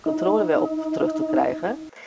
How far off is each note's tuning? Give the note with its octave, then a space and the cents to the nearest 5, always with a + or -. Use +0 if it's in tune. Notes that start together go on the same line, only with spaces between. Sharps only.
D#4 +30